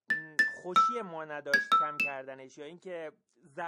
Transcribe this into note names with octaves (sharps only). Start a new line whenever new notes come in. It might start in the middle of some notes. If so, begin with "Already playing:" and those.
A6
A6
E6
G#6
E6
E7